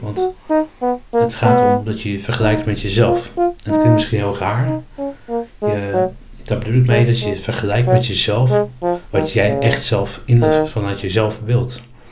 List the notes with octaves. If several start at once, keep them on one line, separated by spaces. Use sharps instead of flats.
F#4
D#4
B3
A#3
B3
D#4
F4
F4
D#4
D#4
C#4
A#3
G#3
F#3
G#3
G#3
F#3
G#3
F3
D#3
C#3
D#3